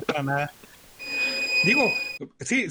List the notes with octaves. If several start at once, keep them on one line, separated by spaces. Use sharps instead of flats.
D#7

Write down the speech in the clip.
para nada Digo, sí,